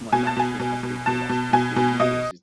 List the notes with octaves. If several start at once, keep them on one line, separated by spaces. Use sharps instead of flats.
B2 G#5
A5
B2 G#5
B2
B2
B2 A5
B2
B2 G#5
B2
B2 D#5